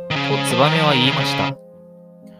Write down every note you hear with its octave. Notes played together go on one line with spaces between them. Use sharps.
D#3
C#3
F3
D#3
F3
D#3
C#3
D#3
C#3